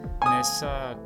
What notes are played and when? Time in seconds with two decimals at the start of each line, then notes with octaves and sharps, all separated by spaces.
0.22 G#5 D#6